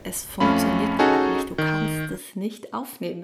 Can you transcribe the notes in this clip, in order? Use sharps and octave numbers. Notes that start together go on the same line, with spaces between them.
F2 A3 C#4 F4 B5
C#4 D#4 F#4 G#4 A4
D#3